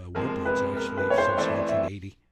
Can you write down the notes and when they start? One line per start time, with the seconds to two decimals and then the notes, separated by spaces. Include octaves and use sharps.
0.15 C3 F3 G#3 C4 A#4
0.45 B4
0.77 A#4
0.97 B4
1.10 C#5
1.18 C5
1.38 E3 A3 C4 E4 D5
1.69 E5